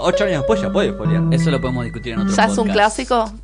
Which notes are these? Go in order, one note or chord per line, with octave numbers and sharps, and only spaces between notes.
C#5
G3
E3
B6
G3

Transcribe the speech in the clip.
Ocho años después ya puedo spoilear. Eso lo podemos discutir en otro ¿Ya podcast. es un clásico?